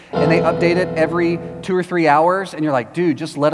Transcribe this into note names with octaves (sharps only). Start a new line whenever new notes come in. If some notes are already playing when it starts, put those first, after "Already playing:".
B1 F2 E3 F3 F4 A4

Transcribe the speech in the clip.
and they update it every two or three hours, and you're like, dude, just let